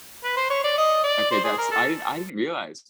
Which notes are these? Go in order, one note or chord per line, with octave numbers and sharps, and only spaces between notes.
B4
C5
C#5
D5
D#5
D5
C5
G#4
A#4
A4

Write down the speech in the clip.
Okay, that's I didn't I didn't realize.